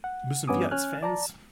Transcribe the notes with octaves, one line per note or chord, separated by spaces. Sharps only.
F#5
G2 B3 C#4 G#5 D6 D#6
C#4 G#5 F6 F#6
D5 A5 A#5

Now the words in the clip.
müssen wir als Fans